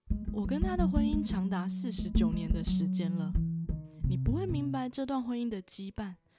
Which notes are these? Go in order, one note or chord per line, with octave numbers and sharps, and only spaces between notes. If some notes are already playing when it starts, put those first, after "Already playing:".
G#3
G#3
F#3
G#3
F#3
A3
G#3
F#3
G#3
A3
G#3
G#3
F#3
E3
D#3
C3
G#2
C3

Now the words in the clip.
：“我跟他的婚姻长达四十九年的时间了，你不会明白这段婚姻的羁绊、